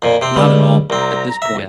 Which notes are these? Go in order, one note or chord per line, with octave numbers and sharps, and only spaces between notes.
F2 A#2
C3 C4
C#2 D3 G3 G#3
C2 C4 A#5
E5